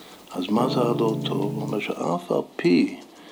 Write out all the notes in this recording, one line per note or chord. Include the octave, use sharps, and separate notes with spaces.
C#3 E3 A3 D4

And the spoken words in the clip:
אז מה זה הלא טוב? הוא אומר שאף על פי